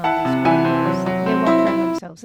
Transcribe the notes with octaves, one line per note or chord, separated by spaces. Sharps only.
E4 F#5 A5
C3
E3 E5 G#5
C4
F#3
F#3
C4
E4
E4